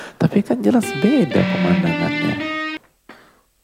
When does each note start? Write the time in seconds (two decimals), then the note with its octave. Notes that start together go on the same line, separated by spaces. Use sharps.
0.83 G4
1.32 F#3 D5
1.86 D4
2.40 D#4